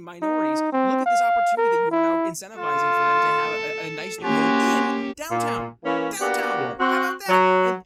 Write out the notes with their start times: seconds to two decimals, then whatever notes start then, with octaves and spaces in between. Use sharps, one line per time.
0.22 D#4
0.73 C4
1.06 F5
1.57 A#4
1.92 E4
2.57 F4 A4
4.22 A#3 C#4 F#4 G4 C5 G#5
5.30 A#2
5.84 E3 A#3 C#4
6.20 A#3 B3 D4 F#4 G4
6.79 C4 F#4
7.28 F#3